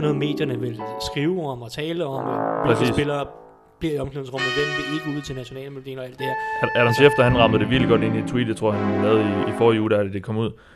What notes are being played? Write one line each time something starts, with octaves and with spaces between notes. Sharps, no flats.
G#3 A3 C#4 D#4 F#4 G4
A4 C#5 F#5 A5 B5
A1
F#4 D#5
A4 A5
A#1 F#2 C3 F3 C4
E3 G3 C4 C#4 D#4
G#3 C4 E4 F#4